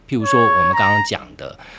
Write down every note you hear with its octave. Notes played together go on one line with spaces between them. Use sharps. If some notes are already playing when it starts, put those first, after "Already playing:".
C#5
A#5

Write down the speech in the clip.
譬如说，我们刚刚讲的，